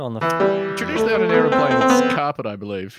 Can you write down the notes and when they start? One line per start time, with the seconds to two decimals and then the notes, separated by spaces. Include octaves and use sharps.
0.21 E3
0.40 G3
0.95 A3
1.14 A3
1.29 A3
1.34 B3
1.52 C4
1.71 C4
1.81 C4
1.90 B3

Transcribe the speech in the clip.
On the. F- Traditionally Yeah. on an aeroplane, it's carpet, I believe.